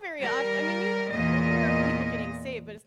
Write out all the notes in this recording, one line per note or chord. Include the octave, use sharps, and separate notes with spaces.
G3 A#4
E2 A#2 D#5